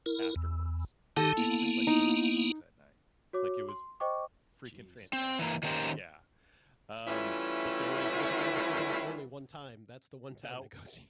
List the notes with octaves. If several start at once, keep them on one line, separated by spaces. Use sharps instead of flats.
E4 A#4
E2
D#3 D#4 G4 A4
A#3 B3 E4
D#4
F#4 C#5 D6
C6
C5 D#5 G5 C#6 D6
C4
E3 A#3
D#3 A#3 C#4 G4 A#4 C5
E3 G3 A3 C#4 E4 F4